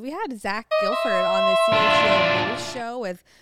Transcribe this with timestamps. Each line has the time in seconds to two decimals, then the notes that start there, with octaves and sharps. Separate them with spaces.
0.71 D#5 D6
0.93 E5 C6
1.72 D4 F4